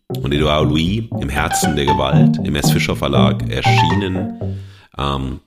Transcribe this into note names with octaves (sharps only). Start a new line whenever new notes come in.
C3 F#3
C2
C3 F#3
A#1
A2 F#3
A#1 F#5
G5
A2 F#3 F#5
G2 A5
D#3 F#3 A#3
G2
D#3 F#3 A#3
A#1
A#2 G3
A#1
A#2 G3 G5
A5
G2 A#5
F#3 A#3
G2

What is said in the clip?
Und Edouard Louis im Herzen der Gewalt im S. Fischer Verlag erschienen. Ähm,